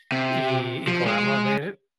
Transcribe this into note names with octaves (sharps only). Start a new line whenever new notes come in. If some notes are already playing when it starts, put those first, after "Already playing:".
C3
F3
G#3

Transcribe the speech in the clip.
y, podamos ver,